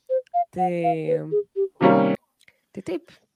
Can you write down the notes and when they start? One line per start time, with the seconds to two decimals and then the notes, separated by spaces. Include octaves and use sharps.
0.09 C5
0.34 F5
0.58 F#5
0.84 F5
1.07 B4
1.31 G#4
1.56 G4
1.80 C3 D#3 G3 A#3 C#4 F#4